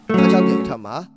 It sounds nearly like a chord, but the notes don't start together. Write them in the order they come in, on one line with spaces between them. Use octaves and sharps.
A3 F#3 C#4